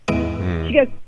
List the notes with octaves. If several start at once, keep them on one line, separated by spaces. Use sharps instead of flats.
D#2 G#2 B3 E4 D#5 D7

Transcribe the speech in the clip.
Hmm. She goes,